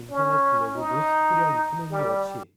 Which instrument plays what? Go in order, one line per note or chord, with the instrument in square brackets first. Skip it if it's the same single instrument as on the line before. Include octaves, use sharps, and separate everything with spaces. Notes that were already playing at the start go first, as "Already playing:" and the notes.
[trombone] C#4
D#4
G3